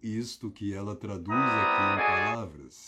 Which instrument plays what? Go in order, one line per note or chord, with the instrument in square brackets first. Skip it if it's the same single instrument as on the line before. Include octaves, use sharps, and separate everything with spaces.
[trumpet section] G3 B3 C4 E4 A#5 D#6
F#4 G#4 A4 D5 D#5 G#5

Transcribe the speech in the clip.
isto que ela traduz aqui em palavras,